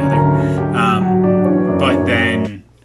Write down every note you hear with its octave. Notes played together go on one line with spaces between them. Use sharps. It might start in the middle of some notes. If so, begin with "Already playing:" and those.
Already playing: D2 D3 F#3 A#3 C#4 A#4 C#5
D3 A#4 A#5
D3
F#3 G4 G5
F#3
F#3 F#4 F#5
F#3 D4 D5
E3 C#4 C#5
F#2 D4 D5
F#2 C#4 C#5
F#2